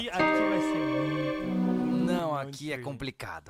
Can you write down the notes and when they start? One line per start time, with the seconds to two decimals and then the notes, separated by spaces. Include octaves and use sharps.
0.19 D#4 G4 C5 D5 C#6 C7
1.37 F#3 B3